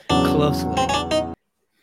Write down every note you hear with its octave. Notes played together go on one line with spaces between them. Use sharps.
E2 C#3 F#3 D4
C4
C#4
D4
D#4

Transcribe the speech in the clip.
closely.